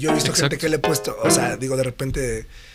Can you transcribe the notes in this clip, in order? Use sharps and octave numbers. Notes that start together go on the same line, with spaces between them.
A3 A#3 D#4 F#4 G5
G#4 C5 D#5 F#5 G#5 A5
D#3 E3 G3 E4 F4